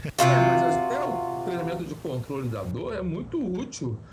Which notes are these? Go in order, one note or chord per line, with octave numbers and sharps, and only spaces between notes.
C3 D#3 F4 F#4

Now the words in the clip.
É, mas até o treinamento de controle da dor é muito útil